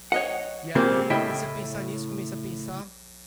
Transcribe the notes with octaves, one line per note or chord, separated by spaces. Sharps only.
C#5 D#5 F#5
A#2 C#3 A#3 C4 G4
A2 C#3 E4 D#5 G5